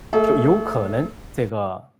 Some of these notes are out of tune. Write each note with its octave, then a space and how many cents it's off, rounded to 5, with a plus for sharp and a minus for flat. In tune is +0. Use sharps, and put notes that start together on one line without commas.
A3 +25 A4 -45 E5 -45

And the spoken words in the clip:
就有可能这个